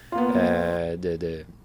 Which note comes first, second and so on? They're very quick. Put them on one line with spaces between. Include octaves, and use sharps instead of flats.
F4 A#3 B3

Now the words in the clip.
euh, de, de,